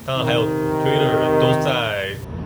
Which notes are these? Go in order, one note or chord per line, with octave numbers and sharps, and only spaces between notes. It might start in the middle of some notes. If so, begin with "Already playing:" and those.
C3 D#3